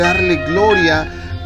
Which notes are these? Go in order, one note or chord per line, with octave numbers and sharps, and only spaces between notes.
D#5
G#5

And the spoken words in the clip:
darle gloria